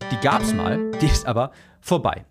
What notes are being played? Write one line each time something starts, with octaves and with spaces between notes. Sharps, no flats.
G3
A3
G3
A3
G3